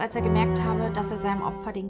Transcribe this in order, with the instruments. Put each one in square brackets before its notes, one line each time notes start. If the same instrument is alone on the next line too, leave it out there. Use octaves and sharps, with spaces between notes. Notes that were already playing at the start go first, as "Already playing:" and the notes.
[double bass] E2 [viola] F#3
[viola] G3
G3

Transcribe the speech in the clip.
als er gemerkt habe, dass er seinem Opfer den